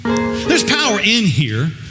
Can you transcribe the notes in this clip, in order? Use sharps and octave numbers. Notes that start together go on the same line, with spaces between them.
E3 A#3 G#4 C5
C#4 G#4 A#4
G3 C4 D7